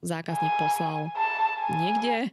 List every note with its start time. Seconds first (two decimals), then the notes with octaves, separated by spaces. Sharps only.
0.32 G#5
1.17 A5
1.60 G#5